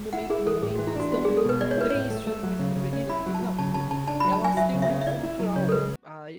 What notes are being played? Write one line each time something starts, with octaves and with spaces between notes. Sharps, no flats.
E4 F#5
E4 G#4
E3 A4
A2 G#4
E3 F#4
E4
D4 F#4
B3 F#4
G#3 G#4
A4
B2 B4
G#3 D5
C#5
E4 B4
A2 C#5
A3
A3
F#3
C#3
C#3
C#4
E4 B5
F#3
A5
F#3
C#3 A5
C#3 A5
C#3 A5
D4 A5
F#3 B5
A5
F#3 G#5
F#3 E5
C#3
E5
C#3
E5
E4 D5
E4
F#3
C#3 C#5
A4
G#3 B4